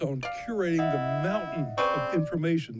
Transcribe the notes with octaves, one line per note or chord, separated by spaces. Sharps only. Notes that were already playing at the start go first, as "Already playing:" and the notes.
D5 F5
E4 D#5 E5 F#5
C#3 C4 B4 D5 C#6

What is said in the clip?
on curating the mountains of information